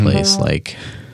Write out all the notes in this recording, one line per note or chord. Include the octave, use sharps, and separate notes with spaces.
G3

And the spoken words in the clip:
a place like